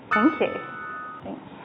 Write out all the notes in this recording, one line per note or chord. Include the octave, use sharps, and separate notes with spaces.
D#6 E6 F#6 A6 C#7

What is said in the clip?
Thank you. Thanks,